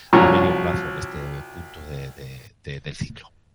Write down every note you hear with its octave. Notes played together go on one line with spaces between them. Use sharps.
C2 F3 F#3 C#4 A#5 C#6